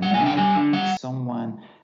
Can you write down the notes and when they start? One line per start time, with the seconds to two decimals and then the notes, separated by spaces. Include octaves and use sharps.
0.02 G3 F#5
0.14 G#5
0.20 D3
0.26 G5
0.37 G3 G#5
0.55 D3
0.73 G3 F#5